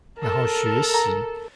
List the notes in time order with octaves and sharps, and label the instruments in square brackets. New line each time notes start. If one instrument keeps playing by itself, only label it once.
[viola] A4 A5 [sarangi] A#4
[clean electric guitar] A#5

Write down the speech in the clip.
然后学习，